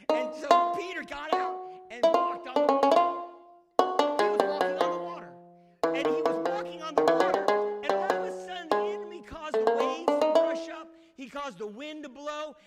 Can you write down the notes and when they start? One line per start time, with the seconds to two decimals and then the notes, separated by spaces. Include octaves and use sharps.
0.09 D#4
0.51 F4
1.33 F#4
2.03 E4
2.14 F4
2.56 D4
2.69 C#4
2.83 C#4
2.91 E4
2.96 F4
3.79 F#4
3.99 D4
4.19 G#3
4.40 G3
4.61 F#3
4.81 F3
5.83 E3
6.05 D#3
6.25 E3
6.45 F3
6.98 D#3
7.08 E3
7.20 F#3
7.34 G3
7.48 G#3
7.89 G3
8.10 F#3
8.71 G#3
9.54 A3
9.67 A#3
9.80 C4
10.08 D4
10.21 D#4
10.35 E4